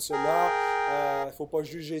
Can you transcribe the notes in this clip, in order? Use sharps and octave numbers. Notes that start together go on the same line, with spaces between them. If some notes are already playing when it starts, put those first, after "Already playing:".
G#4 A#4 G5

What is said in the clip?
cela, euh, il faut pas juger